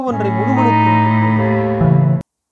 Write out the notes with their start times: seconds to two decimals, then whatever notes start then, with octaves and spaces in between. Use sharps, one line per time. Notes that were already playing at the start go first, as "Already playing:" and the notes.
0.11 A2 C#4
0.56 D#4
1.33 D#2
1.81 C#3 E3